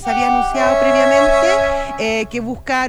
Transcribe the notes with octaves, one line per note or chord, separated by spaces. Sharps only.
G4 F#5
C#4 E5 G#5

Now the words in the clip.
se había anunciado previamente, eh, que busca